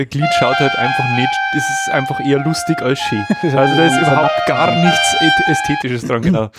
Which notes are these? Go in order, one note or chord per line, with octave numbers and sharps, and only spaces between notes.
F5
G5
G#5
G5
F5
G#5
G5
F5
D#5
F5
G5
G#5